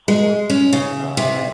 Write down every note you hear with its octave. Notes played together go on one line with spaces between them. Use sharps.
G#3
C#4
C#3
C3